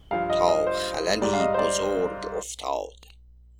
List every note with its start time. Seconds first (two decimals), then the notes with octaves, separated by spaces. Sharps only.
0.11 G2 F3 F5
0.30 D#5
0.48 D#5
0.67 C5
1.21 G#2 G3 D5
1.33 F5
1.40 D#5
1.54 C5
1.58 D5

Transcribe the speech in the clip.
تا خللی بزرگ افتاد.